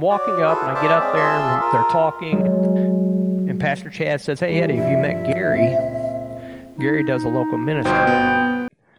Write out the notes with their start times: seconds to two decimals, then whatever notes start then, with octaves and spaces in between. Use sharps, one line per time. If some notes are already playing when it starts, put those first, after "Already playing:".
0.10 F#4 C#5 D5
0.47 E4 F4 G#4 A4 B4
0.75 C5 D5 E5 F5 A5
1.00 G#3 C4 C#4 D5 D#5
1.16 F4 G#4 E5 A5 C6 E6
1.61 F4 A#4
2.32 F#3 G#3
4.49 E3 G3 E4
4.77 G2 F3 E5
5.49 C#2 A#2 C4
6.77 D#4
7.85 G1 B2 C5 G5
8.07 B3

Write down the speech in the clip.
walking up and I get up there and they're talking, and Pastor Chad says, Hey Eddie, have you met Gary? Gary does a local ministry.